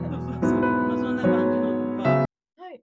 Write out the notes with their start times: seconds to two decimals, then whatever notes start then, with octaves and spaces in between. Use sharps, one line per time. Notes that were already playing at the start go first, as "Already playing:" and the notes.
Already playing: E2 B2 F#3
0.42 G#2 F#3 B3 E4
0.63 B4
1.23 G#2 F#3 B3 C#5
2.05 C#3 F#3 B3 E5